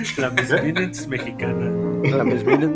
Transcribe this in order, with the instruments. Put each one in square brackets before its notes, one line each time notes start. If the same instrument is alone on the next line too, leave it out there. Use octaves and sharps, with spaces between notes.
[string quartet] F2 [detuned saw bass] A2 [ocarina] G#4